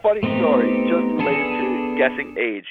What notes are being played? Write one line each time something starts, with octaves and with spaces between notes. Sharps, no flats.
A3 B3 C4 D#4 G4
B3 D4 G#4 A4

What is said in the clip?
funny story, just related to guessing age.